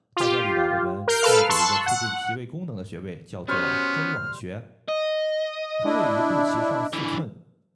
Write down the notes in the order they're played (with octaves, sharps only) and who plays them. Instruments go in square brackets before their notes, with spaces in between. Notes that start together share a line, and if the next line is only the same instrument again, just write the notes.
[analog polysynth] F4 G4
A#4 G6 C7 D7
A4 B4 F5 F6
A5 C6 C#6 E6 F#6
F#5
[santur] G3 F#4 C5 [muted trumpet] B3 [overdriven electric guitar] C#4 [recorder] F6
[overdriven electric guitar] D#5
[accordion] D4 E4
[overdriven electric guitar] D3 E3